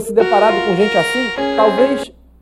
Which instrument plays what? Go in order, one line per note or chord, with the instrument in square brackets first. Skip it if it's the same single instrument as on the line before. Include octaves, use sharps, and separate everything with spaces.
[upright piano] F#4 [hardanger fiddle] A#4
[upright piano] F4
[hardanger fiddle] A#4
[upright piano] C#4 [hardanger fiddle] G#4
[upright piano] C4
C#4